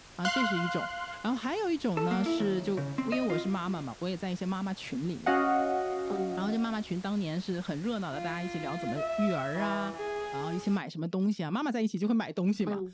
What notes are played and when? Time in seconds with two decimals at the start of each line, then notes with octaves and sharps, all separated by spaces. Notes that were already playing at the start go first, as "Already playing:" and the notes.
0.25 F5 C6 F#6
1.97 A4
2.11 A#3
2.26 E4
2.39 D#2
2.77 C#3
2.98 C4
3.12 D#5
3.30 F4
5.26 C#4 F#4 D#5 F5 F#5
8.14 F4
8.99 E5
9.57 E3
9.97 G#4